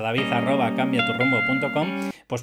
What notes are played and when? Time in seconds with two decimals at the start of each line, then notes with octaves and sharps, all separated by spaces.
0.18 G3 A#3 C#4 D#5
0.99 F5
1.21 F5
1.82 G3 C#4